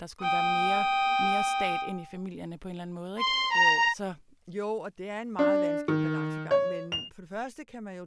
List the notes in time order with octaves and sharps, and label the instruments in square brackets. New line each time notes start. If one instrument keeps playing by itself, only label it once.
[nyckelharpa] G5 D#6
[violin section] C6
A#5
[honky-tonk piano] D4
D#3
C#5
F7